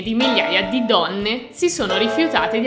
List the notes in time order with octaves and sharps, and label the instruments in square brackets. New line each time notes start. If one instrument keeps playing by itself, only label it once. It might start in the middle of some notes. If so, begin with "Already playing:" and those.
[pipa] D4 A#4 E5
[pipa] G#4 C5 [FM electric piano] A4 C#5 E5